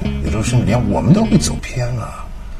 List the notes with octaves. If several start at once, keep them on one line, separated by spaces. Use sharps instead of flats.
F#3
C#2 G#3
C#2 G#3
B2 A#3
C#2 B3
C#2
B2
F#3
G#3
C#2 A#3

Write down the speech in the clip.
有时候甚至连我们都会走偏了，